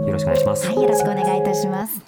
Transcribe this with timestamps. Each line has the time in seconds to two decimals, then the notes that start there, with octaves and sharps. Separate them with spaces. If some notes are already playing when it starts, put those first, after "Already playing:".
Already playing: D#3 G#3 C#5
0.31 C5
0.77 G#4
0.93 G#5
1.00 F#5
1.22 G#5